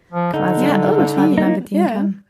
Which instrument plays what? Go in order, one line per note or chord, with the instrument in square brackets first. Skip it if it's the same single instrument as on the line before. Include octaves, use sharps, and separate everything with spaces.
[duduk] F3
[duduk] D3 [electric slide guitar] D#4
[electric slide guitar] A#3 D#4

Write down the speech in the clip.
quasi ja, ein Repertoire, die man bedienen ja, kann.